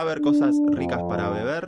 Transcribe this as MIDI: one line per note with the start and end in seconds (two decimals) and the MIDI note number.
0.19 0.72 62
0.76 1.46 41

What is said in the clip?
a haber cosas ricas para beber,